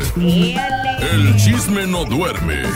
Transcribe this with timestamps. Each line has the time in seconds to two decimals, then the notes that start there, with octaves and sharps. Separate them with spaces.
0.16 F3
0.58 G5
1.12 G#2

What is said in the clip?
El chisme no duerme.